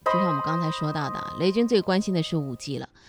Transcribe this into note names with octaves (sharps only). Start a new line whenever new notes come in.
C5 D#5 B5 C6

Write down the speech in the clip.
就像我们刚才说到的，雷军最关心的是五 G 了，